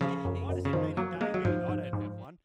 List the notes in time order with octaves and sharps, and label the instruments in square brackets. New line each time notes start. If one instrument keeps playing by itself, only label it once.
[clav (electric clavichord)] C#3 [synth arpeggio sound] F3
[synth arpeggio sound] F#2
F#2
[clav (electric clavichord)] C#3
[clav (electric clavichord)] D#3 [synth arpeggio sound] F3
[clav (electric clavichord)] F#3 [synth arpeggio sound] A#3
[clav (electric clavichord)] G#3 [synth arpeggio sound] A#3
[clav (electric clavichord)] F#3
[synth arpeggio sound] G#2 [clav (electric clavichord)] F3
[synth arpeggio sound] G#2
G#2